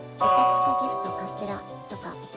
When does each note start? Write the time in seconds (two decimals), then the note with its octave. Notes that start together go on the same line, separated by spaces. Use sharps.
0.21 C#5 D5 F#5 B5 C#6 D#6